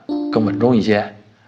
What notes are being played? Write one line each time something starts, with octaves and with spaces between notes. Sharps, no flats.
D4 F4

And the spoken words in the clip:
更稳重一些，